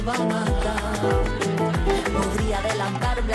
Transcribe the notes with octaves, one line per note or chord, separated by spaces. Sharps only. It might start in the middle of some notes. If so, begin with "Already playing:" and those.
E3
E4 A4
E2
G3 G4 B4
D3
D3
E2 G4 B4
D3
G3
E2 E4 A4
E2
D4 G4
E2
E2 A4 D5
B2